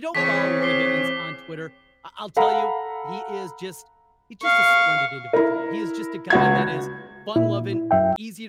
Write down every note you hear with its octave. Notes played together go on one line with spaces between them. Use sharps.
E2 C#3 C4 C#5 B6
D6 C7 G7
A4 F5 F#5 A#5 B5
F5 C#6
E4 A#4
C#2 F#4 G#6
A#2 E4
F#2 E5 G5